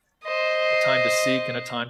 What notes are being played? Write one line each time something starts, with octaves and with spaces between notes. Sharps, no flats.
C5 D#5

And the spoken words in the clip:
a time to seek and a time